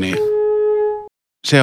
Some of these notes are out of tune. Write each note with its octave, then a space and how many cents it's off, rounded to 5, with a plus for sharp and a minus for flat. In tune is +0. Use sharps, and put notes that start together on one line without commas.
G#4 +30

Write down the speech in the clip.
niin se